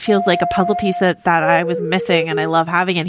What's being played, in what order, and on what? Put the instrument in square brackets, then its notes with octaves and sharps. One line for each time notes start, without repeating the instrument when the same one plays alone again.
[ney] F5
C#5
B4
G#4
A#4
A#4
B4
G#4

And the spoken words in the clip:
feels like a puzzle piece that, that I was missing and I love having it